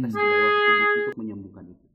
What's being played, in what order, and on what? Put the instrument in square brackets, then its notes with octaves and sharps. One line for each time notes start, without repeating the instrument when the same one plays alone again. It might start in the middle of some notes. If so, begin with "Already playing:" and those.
[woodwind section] G#4